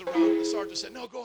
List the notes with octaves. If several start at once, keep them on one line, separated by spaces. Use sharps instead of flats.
C5
E4
G#4